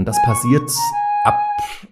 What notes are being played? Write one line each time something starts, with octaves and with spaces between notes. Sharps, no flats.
G#5
C#6
C#6
A#5
G#5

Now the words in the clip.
und das passiert ab